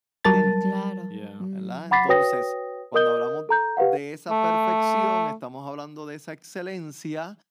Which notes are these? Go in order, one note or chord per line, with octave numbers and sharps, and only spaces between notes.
F#3 G3 A#4 A5 A6
F#5 B5 D6 A6 B6 C7
F#4 B4 C#5 G5 D#6 A#6
A#4 D#5 D#6 G6 G7
A4 A#5 G6
G4 B4 F5 F#5
A3